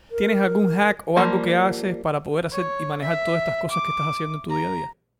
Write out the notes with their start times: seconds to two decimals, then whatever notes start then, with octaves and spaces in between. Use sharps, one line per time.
0.11 A#4
1.17 F3 G3 A#3
2.51 C#5
3.01 E5
3.71 D6
4.50 A#5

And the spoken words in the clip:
¿Tienes algún hack o algo que haces para poder hacer y manejar todas estas cosas que estás haciendo en tu día a día?